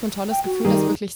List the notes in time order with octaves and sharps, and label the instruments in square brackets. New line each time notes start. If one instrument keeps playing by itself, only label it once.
[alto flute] G5
F#4
[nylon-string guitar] D#3 G3 G#4 [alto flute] D#4